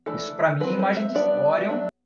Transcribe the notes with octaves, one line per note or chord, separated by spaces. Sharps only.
E3 A3 D4 A4
F#3 C4 B4
C5
E5
G3 B3 D4 D5
F#3 A3 D4 E5